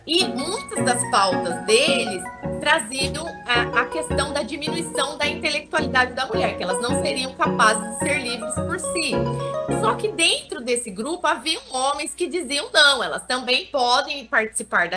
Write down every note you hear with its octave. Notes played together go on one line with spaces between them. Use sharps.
B2 F#3 A#3 C#4 F#5
C#6
C#6
B2 F#3 A#3 C#4 B5
B5
A#5
G#5
B2 F#3 A#3 C#4 G#5
F#5
C#5
B2 F#3 A#3 C#4 F5
F#5
B5
D#2 D#3 F#3 C#4
D#2 D#3 F#3 C#4
G#5
D#2 D#3 F#3 C#4 C#5
B4
B4
D#2 D#3 F#3 C#4
F2 D#3 F#3 A#3 A#4
B4
F2 D#3 F#3 A#3
F2 D#3 F#3 A#3
F2 D#3 F#3 A#3 C#5
B4
F#2 D#3 F#3 C#4
F#2 D#3 F#3 C#4 B4
C#5
G#5
F#2 D#3 F#3 C#4 A#5
F#5
F5
D#5
F#2 D#3 F#3 C#4 D#5
C#5
C#2 C#3 F3 A#3 C#4 B4
B4
C#5
D#5
C#2 C#3 F3 A#3 C#4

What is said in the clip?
E muitas das pautas deles traziam a, a, questão da diminuição da intelectualidade da mulher, que elas não seriam capazes de ser livres por si. Só que dentro desse grupo haviam homens que diziam não, elas também podem participar da